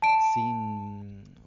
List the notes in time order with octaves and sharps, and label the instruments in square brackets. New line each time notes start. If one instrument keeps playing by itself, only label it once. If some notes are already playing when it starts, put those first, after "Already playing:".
[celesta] A5 D7